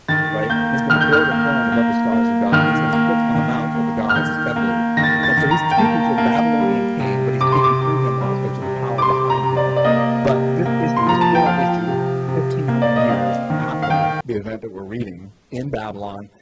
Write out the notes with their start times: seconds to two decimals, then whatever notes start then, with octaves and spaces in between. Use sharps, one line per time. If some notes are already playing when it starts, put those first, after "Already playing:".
0.09 D#3 A6
0.50 A#3 G6
0.90 D#3 F6
1.01 G6
1.12 F6
1.31 A#3
1.72 A#3
2.12 A#3
2.52 D#3 F6
2.93 A#3
3.34 D#3
3.74 A#3
4.09 F6
4.15 D#3 G6
4.56 A#3
4.97 D#3 A#6
5.03 A6
5.10 A#6
5.23 A6
5.37 D#3
5.51 A#5
5.71 G5
5.77 A#3 A5
6.18 A#3
6.60 G3
7.00 C3
7.40 C3 D6
7.52 C6
7.64 D6
7.81 C3
8.21 G3
8.62 C3
8.98 D6
9.02 C3 C6
9.30 A#5
9.43 C3
9.57 D5
9.76 D5
9.85 A#3 D#5
10.24 C3
10.66 A#3
10.96 C6
11.07 F3 A#5
11.21 A5
11.35 G5
11.46 F3 F5
11.87 C3
12.28 C3
12.68 A#3
12.82 D5
12.96 D#5
13.09 C4 F5
13.50 D#3
13.82 F5
13.90 D#3 G5